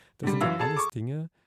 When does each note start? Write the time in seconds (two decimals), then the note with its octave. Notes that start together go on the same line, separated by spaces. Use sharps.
0.23 D3 G3
0.41 F#2 E3 E5 F5 E6
0.59 G#4 A4 A5
0.76 C#6 D6